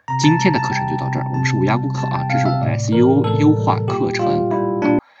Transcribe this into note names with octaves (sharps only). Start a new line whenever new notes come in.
C3 A#5
A5
G3 A#5
A5
G3 G5
C3
C3 A5
G3
G3 A5
G5
C3 F5
E5
A2 D5
E3 A#4
A2 A4
G3
A#2 G4
G3 F4
G3 E4
A#2 D4